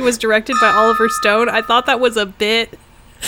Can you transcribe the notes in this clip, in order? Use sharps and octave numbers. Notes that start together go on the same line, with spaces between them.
D#6 E6 A6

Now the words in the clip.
was directed by Oliver Stone, I thought that was a bit